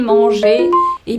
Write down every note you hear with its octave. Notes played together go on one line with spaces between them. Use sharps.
G#4
D#5
F4
C6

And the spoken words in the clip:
manger et